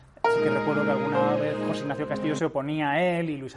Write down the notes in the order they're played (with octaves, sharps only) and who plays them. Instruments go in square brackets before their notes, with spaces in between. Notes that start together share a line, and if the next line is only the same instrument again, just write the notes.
[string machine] A#2 G#3 D#4 G#4 [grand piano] A#4
[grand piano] C5
[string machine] C#3 G#3 C4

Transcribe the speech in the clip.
Sí que recuerdo que alguna vez José Ignacio Castillo se oponía a él y Luis